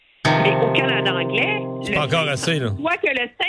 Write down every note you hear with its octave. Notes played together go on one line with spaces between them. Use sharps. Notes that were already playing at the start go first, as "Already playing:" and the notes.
C3 D#3 F3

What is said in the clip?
Mais au Canada anglais, le encore assez, là. que le